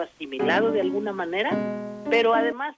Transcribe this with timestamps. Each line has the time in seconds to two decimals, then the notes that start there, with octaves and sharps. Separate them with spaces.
0.39 B2 G3 F#4 G#4
0.53 C#4 D#4
0.67 D4
0.81 C#4
1.50 B2 G#3
2.05 D4
2.33 C#4 D#4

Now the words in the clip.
asimilado de alguna manera pero además